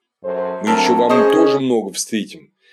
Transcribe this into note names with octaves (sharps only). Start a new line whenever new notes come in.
F#2 A4 C5
F#3 A3 C4 D4 A4 A#4
C#4 G#4 C5 C#5 D#5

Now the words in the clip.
Мы еще вам тоже много встретим